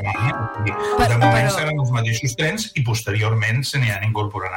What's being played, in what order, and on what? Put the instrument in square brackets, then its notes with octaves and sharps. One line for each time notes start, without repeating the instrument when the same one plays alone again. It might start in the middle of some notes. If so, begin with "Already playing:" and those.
[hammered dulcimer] C#4 D#4 E4 G4
G4
A#4
G#3 A#3 G#4
G#3 B3
[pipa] G3 D4 G5